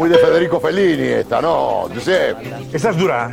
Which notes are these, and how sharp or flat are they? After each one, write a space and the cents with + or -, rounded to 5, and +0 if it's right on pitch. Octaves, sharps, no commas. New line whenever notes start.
B4 +15 B5 -10